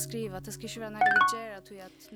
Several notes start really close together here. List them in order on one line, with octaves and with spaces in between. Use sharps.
F#5 A6 G6 F#6 C#6